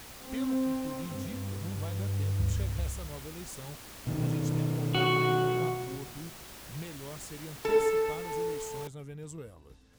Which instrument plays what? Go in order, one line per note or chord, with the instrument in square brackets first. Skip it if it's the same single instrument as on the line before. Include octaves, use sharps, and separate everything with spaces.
[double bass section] C4
G2
[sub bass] C2
[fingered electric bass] B2 D#3
[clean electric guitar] F#4
[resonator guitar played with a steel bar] A4